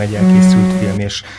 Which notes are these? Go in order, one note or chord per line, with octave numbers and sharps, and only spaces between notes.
F#3